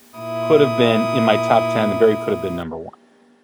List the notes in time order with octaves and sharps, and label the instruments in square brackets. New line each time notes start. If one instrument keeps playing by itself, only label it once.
[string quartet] A#2 E4 D#6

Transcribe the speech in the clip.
could have been in my top 10 and very could have been number one.